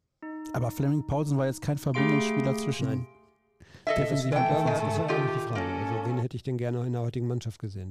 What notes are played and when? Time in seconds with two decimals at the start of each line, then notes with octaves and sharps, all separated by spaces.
0.23 D#4
1.94 A3 G4 G#4 F5 C6 D7
3.87 A4 D#5 E5
4.32 E3 A3 A4 G5
4.67 C#3
5.08 D#3 F4 G4
5.55 A#3 C#4 A4